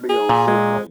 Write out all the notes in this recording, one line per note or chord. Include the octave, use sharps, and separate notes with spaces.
G#4
A#2
G#3